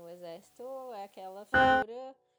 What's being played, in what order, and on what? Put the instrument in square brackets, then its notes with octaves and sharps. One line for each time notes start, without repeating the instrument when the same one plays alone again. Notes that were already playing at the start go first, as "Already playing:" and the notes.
[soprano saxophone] C4 [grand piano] F#6